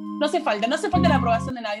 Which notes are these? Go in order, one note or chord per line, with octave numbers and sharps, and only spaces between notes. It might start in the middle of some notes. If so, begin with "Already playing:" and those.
Already playing: G#3 D#4 C6
F2 C#3 F#3 C4 C#6
C6
C#6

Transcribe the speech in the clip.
No hace falta, no hace falta la aprobación de nadie.